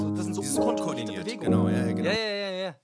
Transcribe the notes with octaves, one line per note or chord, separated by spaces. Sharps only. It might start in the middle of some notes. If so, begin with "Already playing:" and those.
Already playing: G#2 G#3 D#4
G#3 D#4 G#4 C#5
G#2 F#3 A#3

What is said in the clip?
So, das sind so Dieses unkontrollierte. Bewegungen. Genau, ja, ja, genau. Ja, ja, ja, ja.